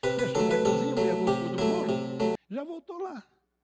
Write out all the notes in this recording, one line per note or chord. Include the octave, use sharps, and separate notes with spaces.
C3 B4
B4
F#3 A3 A4
B4
C3 A4
F#3 A3
C3 G4
F#3 A3 E4
C3
F#3 A3